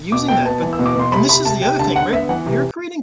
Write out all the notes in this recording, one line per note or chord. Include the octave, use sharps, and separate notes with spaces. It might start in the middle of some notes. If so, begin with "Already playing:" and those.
B2 D6
B2 G5
B3 A5
E3
E6
B2
D6
B2 C6
C3 B5
C3 B5
C3 A5
C3 G5
D3 A5
D3 F#5
B3 E5
E3 F#5
C3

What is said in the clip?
using that. But and this is the other thing right? You're creating